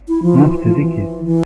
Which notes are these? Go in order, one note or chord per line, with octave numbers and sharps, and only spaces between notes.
E4
F3
E3
E3
F3
E3
E3